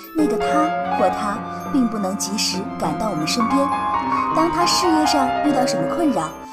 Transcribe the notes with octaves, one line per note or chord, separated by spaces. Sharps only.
F3 G#4
C#5 F5
F3
C#5 F5
F#2
F#5
G#5
D#5 F#5
F#2
F3
F3
F#2
F#2
F3
F3
F#2
F#2 C#6
G#5 C6
C2 G#5 C6
A#5 C#6
C3
C#6
C6 D#6
D#3
A#5 C#6
C2 G#5 C6
F#5 A#5
C2
F5 G#5
C3
F5
D#5
D#3 C#5 F5
C2
C2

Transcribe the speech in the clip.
那个他或她并不能及时赶到我们身边；当他事业上遇到什么困扰，